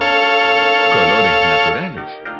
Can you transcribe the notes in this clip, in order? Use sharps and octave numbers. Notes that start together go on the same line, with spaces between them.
A4 C#5 F5